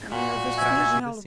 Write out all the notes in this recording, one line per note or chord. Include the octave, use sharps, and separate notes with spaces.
A#2 F#4
E5 G#5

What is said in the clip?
Aliás, a Sofia assim.